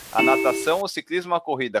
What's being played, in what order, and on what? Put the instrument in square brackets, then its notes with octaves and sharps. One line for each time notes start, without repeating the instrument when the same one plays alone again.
[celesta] E4 G4 C#7 E7 F#7